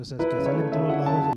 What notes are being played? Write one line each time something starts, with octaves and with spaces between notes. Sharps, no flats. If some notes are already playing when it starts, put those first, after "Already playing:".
E4 B4
C#3
C#5
A3
C#3 E5
E4 F#5
C#3 A5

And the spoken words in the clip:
o sea, es que sale en todos lados el